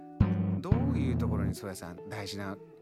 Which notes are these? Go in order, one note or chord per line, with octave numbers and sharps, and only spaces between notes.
G2 F3 F#3
E2 A#2 D3